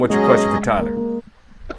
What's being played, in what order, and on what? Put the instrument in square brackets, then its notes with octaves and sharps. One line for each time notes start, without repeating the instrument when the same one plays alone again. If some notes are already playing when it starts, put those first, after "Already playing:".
[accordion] B2 F#3 C#4 G#4 D#5 [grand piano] G#3
[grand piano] A#3
A#3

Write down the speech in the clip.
What's your question for Tyler?